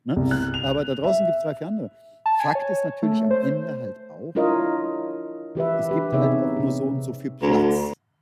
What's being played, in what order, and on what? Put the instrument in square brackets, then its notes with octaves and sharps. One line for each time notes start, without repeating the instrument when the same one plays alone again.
[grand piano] C2
F#6
F7
E5
[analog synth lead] A5
G#5
C#5
A3
C5
[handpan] D4 E4 F4 A#4 C#5 D#5
E3 G4 B4 E5
D4 G4 B4
C3 B3 D#4 G#4 C#5 E5
C3 C4
[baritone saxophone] D2